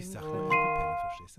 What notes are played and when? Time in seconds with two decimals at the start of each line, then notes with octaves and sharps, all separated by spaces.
0.16 D#3
0.50 F5 C6 C7 D#7